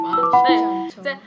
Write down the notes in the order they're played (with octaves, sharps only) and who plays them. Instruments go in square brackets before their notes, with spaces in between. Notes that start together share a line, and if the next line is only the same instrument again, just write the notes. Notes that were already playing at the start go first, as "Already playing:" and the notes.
Already playing: [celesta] E4 A5
B4 E6
D6
F#5 B5
E4